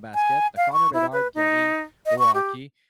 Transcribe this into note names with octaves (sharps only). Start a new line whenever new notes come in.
G#5
F5
C#6
E4
B4
D#4
D#5
C#6
G4